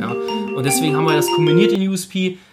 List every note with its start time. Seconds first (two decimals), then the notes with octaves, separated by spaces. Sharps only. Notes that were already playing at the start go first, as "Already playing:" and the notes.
Already playing: A#3
0.09 G4
0.28 A#5
0.48 A#3 G4
0.68 G5
0.75 C4
0.88 G4
1.01 F4
1.08 A#5
1.28 F4 A#5
1.47 A#4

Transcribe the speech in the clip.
Ja. Mhm. Und deswegen haben wir das kombiniert in USP.